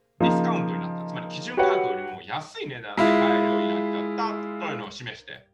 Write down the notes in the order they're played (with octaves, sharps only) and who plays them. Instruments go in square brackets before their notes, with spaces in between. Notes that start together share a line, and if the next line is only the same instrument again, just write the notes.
[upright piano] C#3 F3 A#3 D#4
F#4 G4 B4 C#5 F#5
[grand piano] G#3 E4 F4